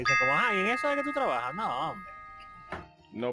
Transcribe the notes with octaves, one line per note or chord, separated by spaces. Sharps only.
D#6 G#6 A#6 C7 E7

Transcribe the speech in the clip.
dicen como, ay, en eso es que tú trabajas. No, hombre. No,